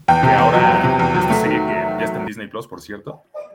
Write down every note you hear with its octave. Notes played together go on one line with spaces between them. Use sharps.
E2 G5
C3
E2
F#3
E2
C3
E2
F#3
A3
D#3